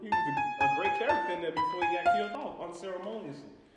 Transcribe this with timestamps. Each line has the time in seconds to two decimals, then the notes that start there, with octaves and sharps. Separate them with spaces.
0.12 A5
0.37 G#5
0.61 G#5
0.85 G#5
1.09 A5
1.57 B5
1.82 G#5
2.06 F5